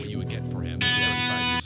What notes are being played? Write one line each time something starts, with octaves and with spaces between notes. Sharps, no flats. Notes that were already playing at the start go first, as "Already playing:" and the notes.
Already playing: E1 C#3
B2
D4
E2 B3
E2